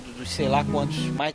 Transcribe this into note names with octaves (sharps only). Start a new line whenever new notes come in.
F2
C#3 E3 G#3
F2
C#3 E3 G#3
D#3
F#3 B3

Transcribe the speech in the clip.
do, sei lá quantos, mais